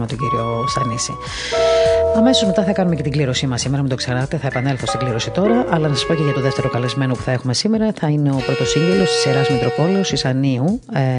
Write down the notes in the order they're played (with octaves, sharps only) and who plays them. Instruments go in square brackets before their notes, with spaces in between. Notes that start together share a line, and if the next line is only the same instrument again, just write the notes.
[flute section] C#6
[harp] A#4 E5 F5
[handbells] A6 B6 C7
C#5 G5 D#6
F4 F#4 C5
[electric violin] G#4 C#5
[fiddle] F#4 A#4